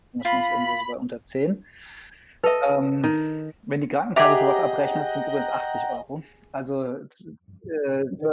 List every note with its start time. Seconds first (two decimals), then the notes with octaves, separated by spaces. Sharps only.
0.25 F4 B5
2.44 A4 B4 D#5 E5
3.04 D#3
4.16 G4 G#4 D#5 E5 F#5 G5 A#5 D6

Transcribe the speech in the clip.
Wahrscheinlich irgendwo so bei unter 10. Ähm, wenn die Krankenkasse sowas abrechnet, sind es übrigens 80 Euro. Also, äh,